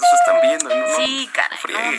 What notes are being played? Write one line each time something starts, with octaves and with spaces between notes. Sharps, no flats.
F5
E5
D#5